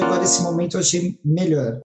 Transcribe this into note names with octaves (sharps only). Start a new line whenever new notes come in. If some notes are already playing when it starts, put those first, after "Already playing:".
A#3 C#4 F4 D5 F#5